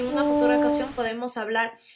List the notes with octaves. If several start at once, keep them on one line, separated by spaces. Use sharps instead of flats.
D4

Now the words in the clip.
en una futura ocasión podemos hablar